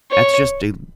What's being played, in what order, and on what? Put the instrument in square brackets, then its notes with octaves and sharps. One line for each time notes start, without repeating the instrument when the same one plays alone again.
[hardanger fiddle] C#5